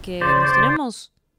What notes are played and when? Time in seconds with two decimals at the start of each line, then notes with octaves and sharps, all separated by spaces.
0.21 C#3 C5 D5
0.44 C5 D5